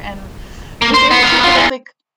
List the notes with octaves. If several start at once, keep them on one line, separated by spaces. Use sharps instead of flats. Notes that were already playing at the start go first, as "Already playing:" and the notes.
A#3
C5
B3
B3 F5
B3 F4
E2